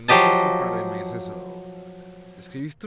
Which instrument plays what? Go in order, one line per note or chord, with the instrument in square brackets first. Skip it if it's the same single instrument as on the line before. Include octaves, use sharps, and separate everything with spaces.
[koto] F3 F#3 G4 D#5 A5